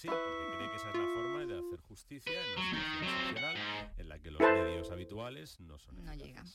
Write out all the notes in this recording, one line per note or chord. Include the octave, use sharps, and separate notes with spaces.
E4 B4 E5 C#6
F4
B4
F#3
D#3 D#4
F#3 C4
F#5
G#2
E4 A4 B4 C5 A5